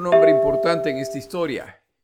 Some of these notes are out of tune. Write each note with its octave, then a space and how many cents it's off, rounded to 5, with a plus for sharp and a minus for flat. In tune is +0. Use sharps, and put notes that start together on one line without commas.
G4 +15 E5 +0